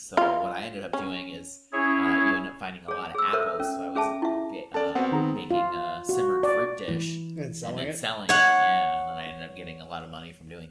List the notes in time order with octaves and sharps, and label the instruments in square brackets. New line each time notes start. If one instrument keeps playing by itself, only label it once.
[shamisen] F4
C#4
[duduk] C#4 [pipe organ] E4 G#4 C#5
[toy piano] G#4 C#5
G#4 E6
A4 A#4 C5 C#5 E5
C#4
C#4 G#4 E5 A5
E4 E5
[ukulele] C#4 A4 [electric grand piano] D5 A5
[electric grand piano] B3 C4 [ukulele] F#4 C5 F#5
[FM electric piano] D#3 [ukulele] G#4 A#5
[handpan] F4
F#4
D5
[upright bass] E3 E4
[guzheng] C#5 F#5